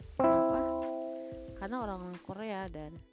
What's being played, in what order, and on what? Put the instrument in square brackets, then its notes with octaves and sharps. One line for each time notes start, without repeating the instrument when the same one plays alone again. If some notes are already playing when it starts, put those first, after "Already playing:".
[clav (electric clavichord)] C4 E4